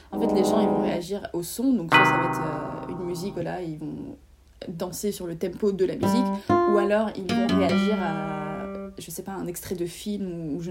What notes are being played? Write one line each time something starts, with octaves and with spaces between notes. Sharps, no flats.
D2 G3 G#3 B3 D#4
C3 D#3 F#3 B4
G3
F4
A#3
F#2
G3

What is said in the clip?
En fait, les gens, ils vont réagir au son, donc soit ça va être euh, une musique, voilà, ils vont danser sur le tempo de la musique, ou alors ils vont réagir à, je sais pas, un extrait de film ou, je